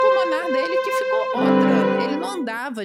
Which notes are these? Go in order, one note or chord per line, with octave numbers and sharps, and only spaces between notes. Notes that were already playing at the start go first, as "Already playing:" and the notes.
Already playing: C5
C5
D3 G3 C4 B4